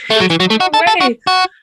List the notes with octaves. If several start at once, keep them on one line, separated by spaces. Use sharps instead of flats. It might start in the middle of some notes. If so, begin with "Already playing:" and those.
A3
F#3
E3
F#3
A3
F#4
A4
A4
F#4
F#4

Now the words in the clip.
Es como, güey.